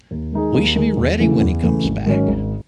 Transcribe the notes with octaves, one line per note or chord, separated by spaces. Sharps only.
D#2
D#3 G#3 D#4 G#4
D#2
D#3 G#3 D#4 G#4
E2
C#3 E3 A3 E4
E2
C#3 E3 A3 E4
G#1
G#2 D#3 F#3 C#4
G#1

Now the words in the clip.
We should be ready when he comes back.